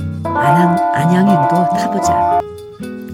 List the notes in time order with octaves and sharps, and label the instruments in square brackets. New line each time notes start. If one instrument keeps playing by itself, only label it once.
[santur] E4
D4
F4
E4
D4 F4
E4
E4
D4 F4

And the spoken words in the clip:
안양, 안양행도 타보자.